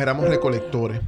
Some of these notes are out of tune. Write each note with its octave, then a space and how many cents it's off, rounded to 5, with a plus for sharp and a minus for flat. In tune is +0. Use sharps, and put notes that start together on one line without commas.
F4 +20 C5 -25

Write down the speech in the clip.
éramos recolectores.